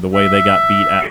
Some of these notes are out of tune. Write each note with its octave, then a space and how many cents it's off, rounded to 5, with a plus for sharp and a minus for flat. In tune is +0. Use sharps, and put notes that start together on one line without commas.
E5 +5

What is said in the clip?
the way they got beat at